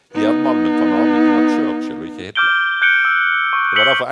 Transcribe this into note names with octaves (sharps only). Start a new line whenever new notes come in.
B3 D#4
D6 F6 G6 D7 G7
F#6 G6 C#7 D7 G7
E6
C#6
E6 B6 C#7 F#7 G7